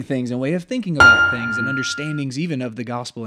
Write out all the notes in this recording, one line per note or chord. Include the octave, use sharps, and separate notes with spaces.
F6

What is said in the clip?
things and way of thinking about things and mm-hmm. understandings even of the gospel.